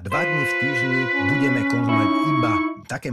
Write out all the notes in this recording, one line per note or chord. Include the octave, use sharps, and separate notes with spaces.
F4 B4 C5
C#4
D#4 E4 C#6